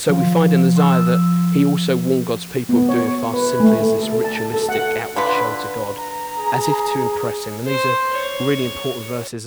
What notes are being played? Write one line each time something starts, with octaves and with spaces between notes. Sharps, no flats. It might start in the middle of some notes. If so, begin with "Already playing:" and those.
F3
C6 D#6 E6 A6
B3
C#5
B4
A3
A4
A5
A4
F#5
D3 F4 B4
A#5
G#4
C5
C#5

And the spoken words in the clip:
so we find in Isaiah that he also warned God's people of doing fast simply as this ritualistic outward show to God, as if to impress him. And these are really important verses.